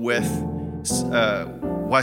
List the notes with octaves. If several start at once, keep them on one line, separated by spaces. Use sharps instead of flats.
G#3
E1 E2 D3 F3 A3
C2 C3 F3 B3
C2 C3 F3 D4